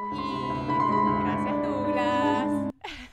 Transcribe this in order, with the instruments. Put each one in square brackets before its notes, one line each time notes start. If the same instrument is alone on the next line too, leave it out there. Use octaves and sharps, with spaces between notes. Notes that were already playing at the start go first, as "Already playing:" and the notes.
Already playing: [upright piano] G#3 B5
D2
C6
C3
B5
D2
D2 B5
C6
G#3 B5
D2
D2
D4
G#2
D4
D4
G#3 A5
G#2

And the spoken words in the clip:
Y mm, gracias, Douglas.